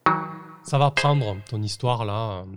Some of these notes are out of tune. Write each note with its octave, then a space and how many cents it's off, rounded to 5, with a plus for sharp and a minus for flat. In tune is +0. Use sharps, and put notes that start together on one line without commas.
D#3 +45 F#3 +0 D#4 +10
G#4 +0 C5 +0 E5 -45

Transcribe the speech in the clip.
ça va prendre ton histoire là.